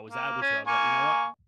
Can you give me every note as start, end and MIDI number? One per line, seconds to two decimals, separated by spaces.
0.10 0.39 58
0.42 0.58 61
0.67 1.25 58
0.67 1.25 80
0.67 1.25 85